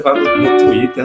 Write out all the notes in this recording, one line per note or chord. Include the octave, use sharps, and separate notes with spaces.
F4
D5
D4
F#4